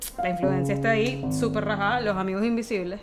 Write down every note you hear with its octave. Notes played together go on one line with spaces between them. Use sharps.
F5
C#3
G#1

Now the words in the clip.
la influencia está ahí, súper rajada, Los Amigos Invisibles.